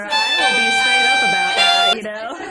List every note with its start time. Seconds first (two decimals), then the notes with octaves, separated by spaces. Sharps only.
0.10 A5
0.40 G5
1.57 F5